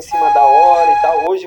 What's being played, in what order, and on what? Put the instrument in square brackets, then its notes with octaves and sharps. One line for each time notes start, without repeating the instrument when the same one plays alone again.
[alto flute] G#5